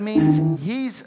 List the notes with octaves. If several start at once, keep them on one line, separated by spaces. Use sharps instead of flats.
D#3
D#3
E3